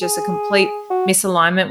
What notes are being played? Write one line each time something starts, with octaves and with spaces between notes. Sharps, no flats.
G#4
F#4